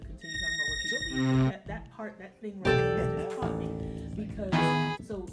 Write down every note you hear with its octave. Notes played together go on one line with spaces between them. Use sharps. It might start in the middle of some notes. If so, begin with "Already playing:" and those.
A#6
C3
E1 B1 G4 A4 D5
A1 D#2
D#3 E3 B3 G#4 B5